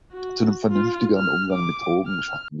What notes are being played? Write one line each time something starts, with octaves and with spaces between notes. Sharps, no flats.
F#4
F4
F6
D6
F6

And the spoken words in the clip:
zu einem vernünftigeren Umgang mit Drogen schaffen.